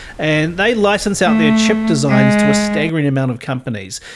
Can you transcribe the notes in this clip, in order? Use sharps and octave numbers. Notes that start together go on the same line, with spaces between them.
A3
G#3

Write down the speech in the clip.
and they license out their chip designs to a staggering amount of companies.